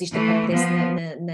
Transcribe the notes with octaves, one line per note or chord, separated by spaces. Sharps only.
E3 A3
F3 B3